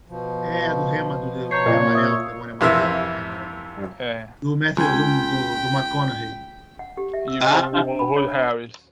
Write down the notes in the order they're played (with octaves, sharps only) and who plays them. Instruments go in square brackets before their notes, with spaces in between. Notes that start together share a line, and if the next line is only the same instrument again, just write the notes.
[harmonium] B2 F3
[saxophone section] C#5 [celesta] A#5 G6 C7
[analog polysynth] A#2 [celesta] D5 D#5
[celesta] E5 D#6 E6
[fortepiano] F2 C3 E3 A#4 E5
[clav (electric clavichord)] C#2 G#5 [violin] G5 B6
[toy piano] F#5
G4
E5
E6
D#5
G5
D4
B5
C#5
F#5